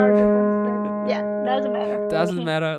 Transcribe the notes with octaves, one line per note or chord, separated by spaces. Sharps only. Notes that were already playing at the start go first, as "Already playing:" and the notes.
Already playing: G#3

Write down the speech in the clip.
are the ones that yeah doesn't matter. Doesn't matter.